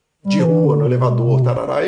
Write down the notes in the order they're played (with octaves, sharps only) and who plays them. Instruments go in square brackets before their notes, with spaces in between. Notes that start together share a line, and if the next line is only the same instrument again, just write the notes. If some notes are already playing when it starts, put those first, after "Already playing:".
[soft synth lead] G3
F3
E3
D3
B2
C3
B2
C3
B2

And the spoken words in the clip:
de rua, no elevador, tarará.